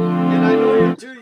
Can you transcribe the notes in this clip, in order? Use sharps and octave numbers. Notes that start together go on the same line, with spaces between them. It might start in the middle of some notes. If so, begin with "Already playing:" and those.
Already playing: D3 F3 A3 C4 F4 A4
F3